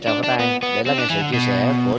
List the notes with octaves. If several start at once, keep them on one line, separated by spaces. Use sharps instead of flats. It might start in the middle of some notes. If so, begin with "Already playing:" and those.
D4
D4
B3
B3
C4
D4
E3
D3
B2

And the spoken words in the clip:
tràng pháo tay để lắng nghe sự chia sẻ của